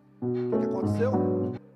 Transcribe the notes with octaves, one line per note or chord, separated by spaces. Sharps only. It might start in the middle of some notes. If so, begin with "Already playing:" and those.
B2
A3 C#4
G#2
F#3 B3 D4 F#4
B2